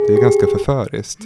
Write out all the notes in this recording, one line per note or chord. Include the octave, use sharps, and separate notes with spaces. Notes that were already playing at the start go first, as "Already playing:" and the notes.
Already playing: G#4
G4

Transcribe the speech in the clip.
Det är ganska förföriskt.